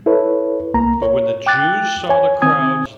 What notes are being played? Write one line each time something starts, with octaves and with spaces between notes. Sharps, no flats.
E4 A4 B4 C#5
C2 A#3 A#5
C#5
G5 D6 F#6 A6
C#5 G#5
D#3 C4 G#5 D#6 G#6